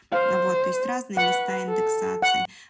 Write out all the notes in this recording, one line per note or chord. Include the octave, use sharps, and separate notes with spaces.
C5 F5
B4 F#5
A4
F#5